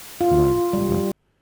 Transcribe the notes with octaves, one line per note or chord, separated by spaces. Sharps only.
F4
G3